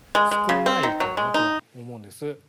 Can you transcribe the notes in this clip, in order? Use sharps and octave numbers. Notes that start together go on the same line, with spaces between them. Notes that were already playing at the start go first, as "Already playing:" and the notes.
G#3
G#3
C#3
C4
D#3
F#3
G#3
D#4